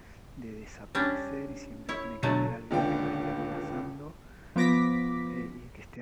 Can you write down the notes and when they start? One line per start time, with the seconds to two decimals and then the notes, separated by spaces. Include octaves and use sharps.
0.95 G3 C#4 D4
1.89 E4 C#5
2.23 B2 D3 F#3 A3
2.71 D#1 C#2 D3 G5
4.56 F3 B3 D6 A#6 B6